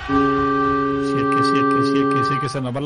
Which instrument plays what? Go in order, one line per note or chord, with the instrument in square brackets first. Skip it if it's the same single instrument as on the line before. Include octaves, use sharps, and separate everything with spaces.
[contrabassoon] C#3 [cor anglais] G4